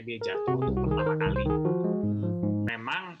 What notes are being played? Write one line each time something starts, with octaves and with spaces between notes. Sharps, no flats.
A#4
G#4
C3 F#4
G#4
C2
F#4
D#3 G#4
C5
D#3 A#4
A#4
C2
C5
D#3 G#4
F3 F#4
G#3
G#2
F3
G#2